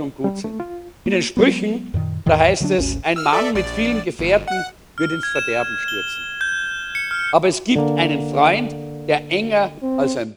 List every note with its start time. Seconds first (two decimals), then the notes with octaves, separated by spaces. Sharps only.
0.24 G3
0.44 A3
0.60 F4
1.06 A#3
1.37 F#3 G#3 B3
1.94 F#2 A#2 D#3
2.26 D#2 G#2 D#3 E3
2.60 D3 F#3 G3 D4
2.78 G#1 D2 C#4
3.16 E6 F6
3.33 A4 D5 E5
3.55 A#1 D5
4.19 G1
4.48 F#5 F#6
4.98 F6
5.23 G#6
5.36 E7
5.88 G7
6.41 G6
6.95 C#7
7.11 F6
7.76 D3 A#3
9.82 C4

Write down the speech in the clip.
und gut sind. In den Sprüchen, da heißt es, ein Mann mit vielen Gefährten wird ins Verderben stürzen. Aber es gibt einen Freund, der enger als ein